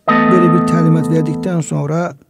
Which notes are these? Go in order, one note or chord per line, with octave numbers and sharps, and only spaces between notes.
E2 A3 B3 A4 D#5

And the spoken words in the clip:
böyle bir talimat verdikten sonra